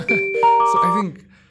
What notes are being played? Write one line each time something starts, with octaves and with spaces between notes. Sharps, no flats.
G4 D7
A#4 D5
A#5
G4 D6
D6
A#4 D5